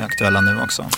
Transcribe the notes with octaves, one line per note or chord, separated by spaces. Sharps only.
A#6
D#7
F#6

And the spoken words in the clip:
är aktuella nu också?